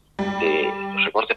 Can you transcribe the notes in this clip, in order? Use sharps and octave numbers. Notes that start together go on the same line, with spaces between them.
G3